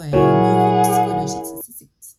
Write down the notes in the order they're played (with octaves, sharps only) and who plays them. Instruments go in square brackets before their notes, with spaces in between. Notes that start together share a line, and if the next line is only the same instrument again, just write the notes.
[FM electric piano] A#2 F#3 [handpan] E4 A#4 C#5 [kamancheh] G#4 F#5